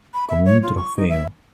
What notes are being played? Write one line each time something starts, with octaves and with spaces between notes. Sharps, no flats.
B5
E5
C#5
F4
C#6
D#4
E5